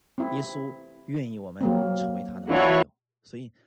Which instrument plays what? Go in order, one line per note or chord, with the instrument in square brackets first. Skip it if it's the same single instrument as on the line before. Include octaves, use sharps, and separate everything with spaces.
[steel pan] C4 E4
F#3 A#3 C4
[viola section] E3 F#4 C#5 [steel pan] C4 D4 F4